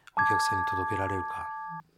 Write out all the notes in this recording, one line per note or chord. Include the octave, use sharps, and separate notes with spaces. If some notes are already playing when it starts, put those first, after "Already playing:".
A5 D6 G#6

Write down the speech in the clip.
お客さんに届けられるかっ